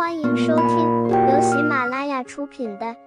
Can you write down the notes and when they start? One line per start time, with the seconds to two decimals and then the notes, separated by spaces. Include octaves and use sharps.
0.24 A#2 B3
0.58 B5
1.09 F#4 G4 G5
1.52 F6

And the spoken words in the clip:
欢迎收听由喜马拉雅出品的